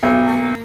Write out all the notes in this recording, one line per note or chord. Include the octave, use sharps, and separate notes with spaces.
B1